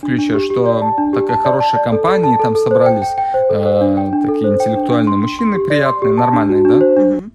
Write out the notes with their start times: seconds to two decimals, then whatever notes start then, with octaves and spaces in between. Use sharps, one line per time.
0.03 D4
0.19 D4
0.34 G4
0.50 G4
0.66 D5
0.82 A5
0.98 D4
1.13 G4
1.29 A5
1.45 D5
1.60 A5
1.76 D5
1.92 A4
2.08 A4
2.23 A5
2.40 A4
2.55 A4
2.71 C5
2.86 G5
3.02 G5
3.18 G5
3.34 C5
3.50 A4
3.65 C5
3.81 D4
3.97 G5
4.13 D4
4.28 A4
4.44 C5
4.60 G5
4.76 D4
4.91 D4
5.07 C6
5.23 C6
5.39 C6
5.55 G4
5.70 D5
5.86 C6
6.02 G4
6.18 A5
6.33 D4
6.49 F#4
6.65 D4
6.81 C5
6.97 D4